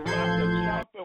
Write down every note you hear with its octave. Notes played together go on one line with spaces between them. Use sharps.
A1 F3 A4 C6 G6 G#6